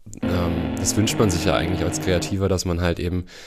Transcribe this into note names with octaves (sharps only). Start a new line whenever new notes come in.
A2 A#3 C4
G1 D#3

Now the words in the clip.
ähm, das wünscht man sich ja eigentlich als Kreativer, dass man halt eben